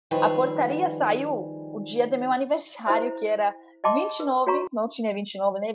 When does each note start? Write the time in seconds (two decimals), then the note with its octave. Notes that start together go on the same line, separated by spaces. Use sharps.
0.11 D#3 F3 G3 G#4 B4
2.86 E4 C5 E5
3.84 D#5 E5 G5 A5 C6 D6
4.20 B4
4.47 F#4 C#5 F5 A#5 C6 C#6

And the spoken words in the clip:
A portaria saiu o dia do meu aniversário, que era 29, não tinha 29, né?